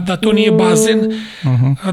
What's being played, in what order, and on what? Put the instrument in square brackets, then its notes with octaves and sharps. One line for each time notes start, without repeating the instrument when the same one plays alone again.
[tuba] A3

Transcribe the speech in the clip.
da to nije bazen uh -huh.